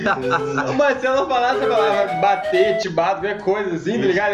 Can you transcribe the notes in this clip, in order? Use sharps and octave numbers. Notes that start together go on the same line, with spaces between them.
B4
A4
G#4
A4
A4
E5
F#5
D#5
E5